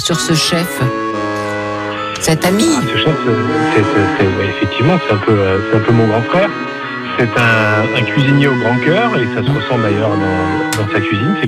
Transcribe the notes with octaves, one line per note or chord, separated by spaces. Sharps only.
G#4
B2 F#4
D#3
C#3 G#4
D#3 A4
C#3 B4
A2 C#5
G#2 C#5
B4
B4
C#5
B4
G#4
A4
F#2
A2 F#4
G#2 E4
B2
A2
C#3
B2
D#3
E3
C#3
D#3
C#4
C#3 D#4
B2
C#3
F#4
E4
D#4
A2 C#4
D#3 D#4
C#3 D#4
D#4
E3 C#4
B2 D#4
C#3
D#4
B2 C#4
D#4
F#2
G#2 D#4
C#5
G#2 B4
A2
G#2
B2
B2
C#3 B4
A4
G#4
A4
E3
D#3
C#3
D#3 C#5
B4
C#5
B4
G#4
E3 A4
E3
D#3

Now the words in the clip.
sur ce chef Cet ami Ah, ce chef, c'est, ouais, effectivement, c'est un peu, euh, c'est un peu mon grand frère. C'est un, un cuisinier au grand cœur et ça se Mm. ressent d'ailleurs dans, dans sa cuisine. C'est